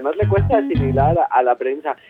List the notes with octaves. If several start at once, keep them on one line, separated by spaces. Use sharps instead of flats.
G#2
F#1 G2
C#4
G1 D#2 B3
D#1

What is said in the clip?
más le cuesta asimilar a, a, la prensa.